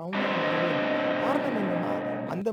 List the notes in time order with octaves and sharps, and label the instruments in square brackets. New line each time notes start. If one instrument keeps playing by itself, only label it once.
[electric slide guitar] B2 G3 C4 D4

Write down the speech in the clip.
அவமானம் வரவே இல்லை. காரணம் என்னென்னா அந்த